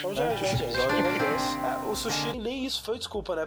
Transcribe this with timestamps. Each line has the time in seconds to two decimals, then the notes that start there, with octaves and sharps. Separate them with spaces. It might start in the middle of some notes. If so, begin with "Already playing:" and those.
Already playing: D3
0.29 A#2 G3
0.74 C5
0.89 D4
1.05 A#3
1.19 C3 D#3 G#3 C4
2.09 D3 G#3 A#3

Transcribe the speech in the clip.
Vamos né, gente, episódio. pelo amor de Deus. É, o Sushi nem isso foi desculpa, né?